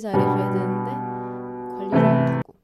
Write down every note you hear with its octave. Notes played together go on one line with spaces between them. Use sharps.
B2 G3 B3 D4 F#4
C3 E3 A3